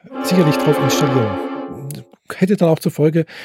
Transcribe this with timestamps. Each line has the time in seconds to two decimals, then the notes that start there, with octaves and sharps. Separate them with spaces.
0.14 C4 C#4 F4 G#4 A4 D5